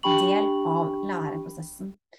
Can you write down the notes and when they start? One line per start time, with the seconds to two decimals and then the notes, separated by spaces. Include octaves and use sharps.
0.03 D4 G4 G5 B5 C#6 F#7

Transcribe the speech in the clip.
del av læreprosessen.